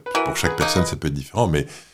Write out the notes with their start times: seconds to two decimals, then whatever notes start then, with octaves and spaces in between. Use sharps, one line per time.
0.06 B4
0.14 E3 F#4 A#4
0.45 G#4 B4
0.61 A#3 D#4
0.76 B4 D#5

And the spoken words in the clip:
pour chaque personne, ça peut être différent, mais